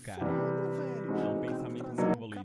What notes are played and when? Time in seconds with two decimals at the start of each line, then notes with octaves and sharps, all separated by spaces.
0.20 C3 E3 G3
1.08 E3 G#3 C4 D#4 F#4
1.98 D3 F#3 A#3 D#4